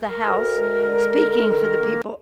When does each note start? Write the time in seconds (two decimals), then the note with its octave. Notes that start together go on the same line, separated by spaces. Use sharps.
0.09 A#4
0.25 D2
0.56 G#3
0.87 D3
1.17 D3
1.48 D#3
1.80 A#3